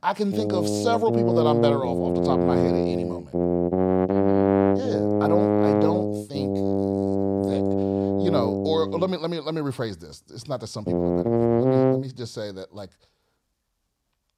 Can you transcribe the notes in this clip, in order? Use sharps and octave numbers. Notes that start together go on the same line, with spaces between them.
G#2
A#2
F2
F2
F#2
G2
G#2
G2
F2
A#2
C3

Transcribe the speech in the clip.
I can think of several people that I'm better off off the top of my head at any moment." Mm-hmm. Yeah, I don't. I don't think that you know. Or, or let me let me let me rephrase this. It's not that some people are better than people. Let me let me just say that like